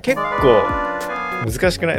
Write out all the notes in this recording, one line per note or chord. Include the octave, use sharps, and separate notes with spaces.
G#3 D5
F5
B4 D5
D4 F4
B3 F5 G#5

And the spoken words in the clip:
結構難しくない？